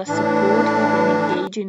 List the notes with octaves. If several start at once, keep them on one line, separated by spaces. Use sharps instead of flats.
A2 E3 D4